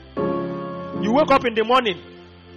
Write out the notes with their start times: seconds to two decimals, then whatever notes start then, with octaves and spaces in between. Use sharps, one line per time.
0.16 C#3 F3 G#3 C#4 C#5
0.93 C#3 F3 G#3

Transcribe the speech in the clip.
You wake up in the morning,